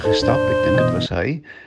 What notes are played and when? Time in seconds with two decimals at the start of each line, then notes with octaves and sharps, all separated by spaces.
0.04 D#4 A4 C5
0.22 F#2 A#2 D4 C5
0.74 B2 E3 D#5